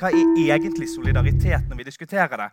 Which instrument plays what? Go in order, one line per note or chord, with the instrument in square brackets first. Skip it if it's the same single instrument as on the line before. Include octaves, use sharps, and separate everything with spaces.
[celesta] E4
[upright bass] F#1 C2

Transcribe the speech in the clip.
Hva er egentlig solidaritet når vi diskuterer det?